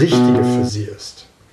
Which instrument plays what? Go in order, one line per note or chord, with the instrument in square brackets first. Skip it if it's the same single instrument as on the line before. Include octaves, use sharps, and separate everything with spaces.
[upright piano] B2
B2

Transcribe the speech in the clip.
Richtige für Sie ist?